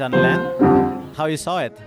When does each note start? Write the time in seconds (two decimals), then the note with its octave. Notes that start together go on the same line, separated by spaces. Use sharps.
0.12 D2 C3 F3 C5
0.59 F2 D3 G3 C4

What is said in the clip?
and Len. How you saw it?